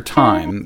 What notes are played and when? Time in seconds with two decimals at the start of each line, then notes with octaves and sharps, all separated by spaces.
0.17 D#4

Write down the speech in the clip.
time